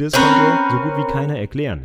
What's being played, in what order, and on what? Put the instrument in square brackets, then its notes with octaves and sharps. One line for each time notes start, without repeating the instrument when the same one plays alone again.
[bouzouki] C4 C#4 A#4 B4